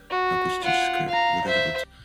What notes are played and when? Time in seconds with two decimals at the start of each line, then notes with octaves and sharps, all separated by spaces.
0.10 F#4
0.64 F4 F#5
1.08 F5 A#5
1.45 C5 E5